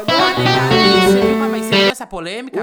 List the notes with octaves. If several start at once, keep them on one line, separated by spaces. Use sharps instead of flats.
E4
F#4
B2
G4
C3
A3 F#4
G3
F#3
G3
A3
G3